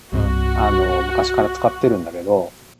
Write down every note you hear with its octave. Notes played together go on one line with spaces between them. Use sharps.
C2 G2 C4 F#4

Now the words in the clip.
うん。あの、昔から使ってるんだけど、